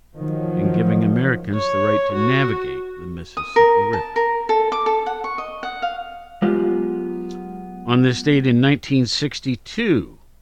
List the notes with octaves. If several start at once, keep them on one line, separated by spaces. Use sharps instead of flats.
D#3 F3 F#3
C#5
F#4
D#6
A#4
A5
A#4
A4
D6
A4
F#5
C#6
D#5
F#5
F5
F#3 G#3 B3 F4 G4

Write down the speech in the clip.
and giving Americans the right to navigate the Mississippi River. On this date in 1962,